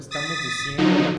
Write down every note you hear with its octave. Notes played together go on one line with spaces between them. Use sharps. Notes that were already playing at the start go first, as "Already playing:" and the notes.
D#6 A6 B6
D3 F3 F#3 D#4